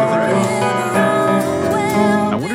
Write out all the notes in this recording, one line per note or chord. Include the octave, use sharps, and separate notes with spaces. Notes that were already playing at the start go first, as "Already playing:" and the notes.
Already playing: C3 F3 A3
B2 G3
B3
C3 D#3 G3
G3
A2 E3 G3
G#3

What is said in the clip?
all think right. about. I wonder